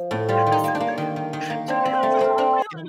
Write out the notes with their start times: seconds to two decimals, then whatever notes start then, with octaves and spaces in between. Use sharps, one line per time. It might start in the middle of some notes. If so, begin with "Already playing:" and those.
Already playing: F3
0.11 A2
0.29 G3 F4
0.46 D#3
0.52 D#4
0.64 A#3
0.75 D4
0.80 A#3
0.98 D#3
1.16 D#3
1.33 D#3
1.50 A#3
1.68 C4 D4
1.85 C4
2.03 A3
2.20 C4
2.38 C4 D4